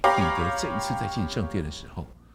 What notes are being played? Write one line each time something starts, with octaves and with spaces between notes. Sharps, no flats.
G4 C#5 F5 A#5 B5 D6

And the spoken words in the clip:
彼得这一次在进圣殿的时候，